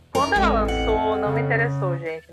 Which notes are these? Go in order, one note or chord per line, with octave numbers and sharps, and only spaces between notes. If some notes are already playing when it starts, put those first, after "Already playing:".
F#2 A#4
A1 F2 G#3
F#5
C#3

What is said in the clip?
quando ela lançou, não me interessou, gente.